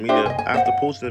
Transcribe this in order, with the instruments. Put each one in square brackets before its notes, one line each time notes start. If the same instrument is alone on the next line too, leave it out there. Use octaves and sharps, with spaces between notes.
[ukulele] D4 G4 C5 E5
D#5 G#5
G#5
C5 D#5 F#5
F#5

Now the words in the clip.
media after posting